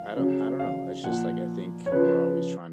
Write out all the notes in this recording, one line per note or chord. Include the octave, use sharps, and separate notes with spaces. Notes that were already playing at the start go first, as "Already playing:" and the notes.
Already playing: F5
C#3 F#3
F5
A#2 F3 F#5
C#5
C#3 F3 B4